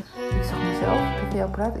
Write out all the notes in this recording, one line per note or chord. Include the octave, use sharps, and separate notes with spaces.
B3 F#4
A#3 D4 F#4 A#4
C#4 E4 G4 B4